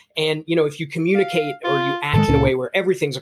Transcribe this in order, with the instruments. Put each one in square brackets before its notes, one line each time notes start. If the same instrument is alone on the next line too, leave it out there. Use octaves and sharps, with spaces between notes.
[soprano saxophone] F5
F4
[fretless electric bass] A2 D#3 G#3 [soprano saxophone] A4
[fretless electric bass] C#2 A#2 C#4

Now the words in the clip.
And you know if you communicate or you act in a way where everything's a